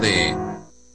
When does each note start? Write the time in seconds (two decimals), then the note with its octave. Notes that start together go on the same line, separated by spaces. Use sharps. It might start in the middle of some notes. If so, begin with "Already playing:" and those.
Already playing: G#1 G#2 E3
0.16 F#4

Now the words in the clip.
de,